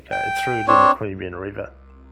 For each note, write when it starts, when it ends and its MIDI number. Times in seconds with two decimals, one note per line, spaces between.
0.12 0.66 79
0.68 0.91 60
0.68 0.91 62
0.68 0.91 73